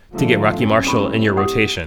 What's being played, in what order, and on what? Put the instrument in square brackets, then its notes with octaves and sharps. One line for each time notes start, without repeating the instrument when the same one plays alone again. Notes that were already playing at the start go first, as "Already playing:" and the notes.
[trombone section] B1 A3 F4 [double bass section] G#2 D3 F3
[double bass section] F#1 C4 C#4
[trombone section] A2 G3 [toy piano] A4 B5 C#6
[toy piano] G4 F#5 D#6